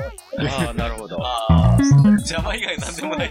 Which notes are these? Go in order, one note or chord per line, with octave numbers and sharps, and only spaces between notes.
E2
A#1
C#4
C#3
G#3